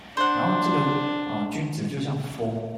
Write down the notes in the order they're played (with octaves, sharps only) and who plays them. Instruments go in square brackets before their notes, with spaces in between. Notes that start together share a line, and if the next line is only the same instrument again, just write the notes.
[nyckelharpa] D4 [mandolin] C5 F#5